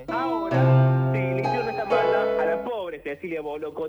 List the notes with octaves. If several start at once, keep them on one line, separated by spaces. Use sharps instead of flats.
E4
C3 F3
G#4 G5 G#5
G#3 C#4 A4 B4 E5